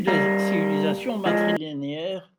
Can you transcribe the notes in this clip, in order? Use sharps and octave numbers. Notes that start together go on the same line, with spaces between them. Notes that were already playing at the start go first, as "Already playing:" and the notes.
G3 A#3
F3 G#3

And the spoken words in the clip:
des civilisations matrilinéaires